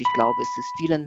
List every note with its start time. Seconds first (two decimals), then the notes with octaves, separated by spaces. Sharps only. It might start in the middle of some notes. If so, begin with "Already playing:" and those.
0.05 B5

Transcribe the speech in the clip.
ich glaube, es ist vielen